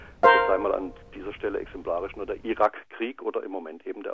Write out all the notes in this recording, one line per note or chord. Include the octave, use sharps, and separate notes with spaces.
A#4 C5 F5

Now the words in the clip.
Es sei mal an dieser Stelle exemplarisch nur der Irakkrieg oder im Moment eben der